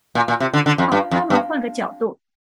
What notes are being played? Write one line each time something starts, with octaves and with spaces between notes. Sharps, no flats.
A#2
A#2
C3
D3
D3
F2
G2
F2
G2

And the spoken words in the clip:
好，那么换个角度，